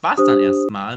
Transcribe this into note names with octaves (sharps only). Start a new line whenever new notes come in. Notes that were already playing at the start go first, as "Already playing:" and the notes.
D4 G4 C5 D#6